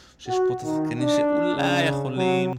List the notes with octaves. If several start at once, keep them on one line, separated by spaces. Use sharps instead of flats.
F#4
D#3
D4
C#3
F#3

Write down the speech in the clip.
שיש פה את השחקנים שאולי יכולים